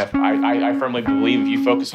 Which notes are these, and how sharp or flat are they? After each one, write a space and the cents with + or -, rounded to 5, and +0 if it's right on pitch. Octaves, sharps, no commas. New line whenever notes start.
C#4 +0
C#4 -20